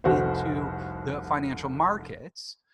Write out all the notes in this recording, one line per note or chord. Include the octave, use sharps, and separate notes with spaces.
F1 C2 F#4 C5